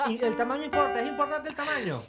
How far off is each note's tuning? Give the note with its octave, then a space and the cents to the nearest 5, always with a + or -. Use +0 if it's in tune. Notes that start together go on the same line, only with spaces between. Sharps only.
D4 -10 A#4 +45
G4 +0 F#5 -40